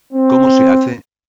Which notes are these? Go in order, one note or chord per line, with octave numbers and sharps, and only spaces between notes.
C4